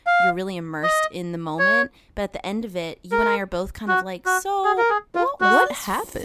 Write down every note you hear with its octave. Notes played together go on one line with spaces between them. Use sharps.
F5
D#5
C#5
A#4
F#4
F#4
G#4
A#4
G#4
F4
F#4